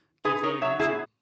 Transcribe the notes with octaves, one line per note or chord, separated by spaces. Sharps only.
D#4 G#4 B4
D#4 A#4 C#5
F#3 C#5 E5
B3 E4 G#4